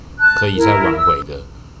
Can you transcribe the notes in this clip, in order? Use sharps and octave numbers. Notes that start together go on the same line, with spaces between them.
A5 F#6
E4 A#4
E6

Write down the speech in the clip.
可以再挽回的。